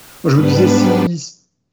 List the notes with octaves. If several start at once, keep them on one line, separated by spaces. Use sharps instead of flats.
G#2 G3 B3 D4 B4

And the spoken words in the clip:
Moi, je me disais, si